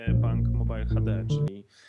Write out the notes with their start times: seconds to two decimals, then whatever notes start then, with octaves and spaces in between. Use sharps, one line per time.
0.07 A#1
0.91 A2
1.30 D3